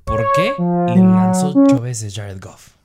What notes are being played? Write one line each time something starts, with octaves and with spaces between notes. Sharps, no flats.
C#5
F3
F#3
C#4